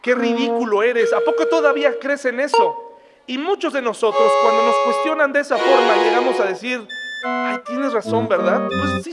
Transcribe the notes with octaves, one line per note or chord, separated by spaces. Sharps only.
A#3
A#4
A#4
G#4 C#5
F4 F#4 G#4 A#4 B4 D#5
A6
B3 E5 F#5 C6
D5
A2 A3 E4
G3 A#3 C#5 D#5
F#2 G3 C4 D#6 A6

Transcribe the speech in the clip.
qué ridículo eres. ¿A poco todavía crees en eso? Y muchos de nosotros, cuando nos cuestionan de esa forma, llegamos a decir, ay, tienes razón, ¿verdad? Pues sí